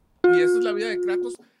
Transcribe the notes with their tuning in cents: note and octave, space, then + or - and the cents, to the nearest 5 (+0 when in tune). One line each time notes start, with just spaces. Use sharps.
F4 +40